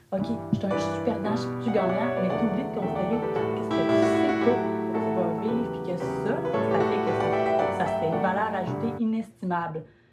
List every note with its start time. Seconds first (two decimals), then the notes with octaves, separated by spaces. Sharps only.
0.18 G2 E3 G3
0.71 G2 E3 G3 B4 D5
1.24 B2 G3
1.68 F#5
1.77 B2 G3 C#5 E5
1.89 D5 F#5
2.03 C#5 E5
2.17 B4 D5
2.29 E2 D3 F#3 A3 D5 F#5
2.82 E2 D3 F#3 A3 E5 G5
2.95 D5 F#5
3.13 A4
3.22 G4 B4
3.36 A2 F#4 A4
3.39 G3
3.71 E4 G4
3.88 A2 G3 E4
4.02 F#4
4.15 E4
4.29 F#4
4.41 A2 F#3 A3 E4 G4
4.94 A2 F#3 A3 F#4 A4
5.38 A4
5.47 E2 C#3 F#3 G4 B4
6.00 E2 C#3 F#3 G4 B4
6.45 B4
6.53 A2 G3 A4 C#5
6.71 G4
6.80 F#4 A4
7.06 A2 G3 G4 B4
7.20 D5 F#5
7.33 E5 G5
7.46 E5 G5
7.59 G2 F#3 A3 D5 F#5
7.86 E5 G5
8.12 G2 F#3 A3 D5 F#5
8.66 G2 D3 G3